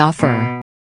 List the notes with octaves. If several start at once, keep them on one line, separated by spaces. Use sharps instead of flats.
B2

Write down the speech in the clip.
offer.